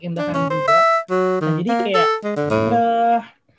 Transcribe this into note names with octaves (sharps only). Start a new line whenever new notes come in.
D4
C#4
C5
E5
F#3
D#3
A#3
A4
G#3
D3
A2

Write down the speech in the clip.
indahan juga. Nah, jadi kayak eh